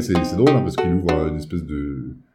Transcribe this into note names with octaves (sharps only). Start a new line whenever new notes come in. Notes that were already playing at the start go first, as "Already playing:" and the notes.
C4 D#4
D#4 G4
F#4 A4
D4 F#4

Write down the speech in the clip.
c'est drôle, hein, parce qu'il ouvre une espèce de,